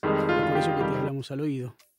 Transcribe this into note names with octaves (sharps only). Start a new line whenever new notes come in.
F2 D#3 G3 G#3
F4
F4
G4
F2 D#3 G3 G4